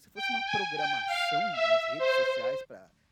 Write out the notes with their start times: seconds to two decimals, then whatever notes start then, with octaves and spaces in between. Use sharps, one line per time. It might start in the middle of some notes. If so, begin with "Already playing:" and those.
0.15 G5
0.45 G#5
0.76 G5
1.06 F5
1.51 E5
1.98 C5